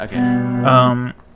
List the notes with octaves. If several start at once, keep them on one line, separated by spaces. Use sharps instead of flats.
B2 G3 B3
B3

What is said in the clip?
okay. Um,